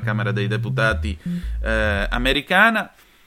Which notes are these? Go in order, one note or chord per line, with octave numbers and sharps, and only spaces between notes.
A#2
C3
D#2
F3
A1
E2
E1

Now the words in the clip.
Camera dei Deputati eh, americana.